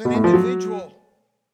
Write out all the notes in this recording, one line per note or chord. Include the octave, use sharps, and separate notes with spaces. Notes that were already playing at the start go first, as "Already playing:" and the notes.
B2
A2
F3
F#3